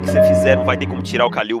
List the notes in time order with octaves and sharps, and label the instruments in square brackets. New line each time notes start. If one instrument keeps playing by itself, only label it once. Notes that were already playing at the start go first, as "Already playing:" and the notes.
Already playing: [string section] G1 F#2 D3 F#3
[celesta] D5
D#5
[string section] A1 G#2 F3 G#3